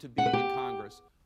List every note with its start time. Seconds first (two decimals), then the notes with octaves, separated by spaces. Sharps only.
0.18 F#5
0.26 B4
0.33 G4